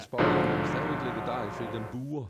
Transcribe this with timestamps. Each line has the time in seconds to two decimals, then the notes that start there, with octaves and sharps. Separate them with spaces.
0.18 B1 G#2 D3 F3 F#3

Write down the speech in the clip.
spoiler, men stadigvæk legendarisk, fordi ja. Den buer.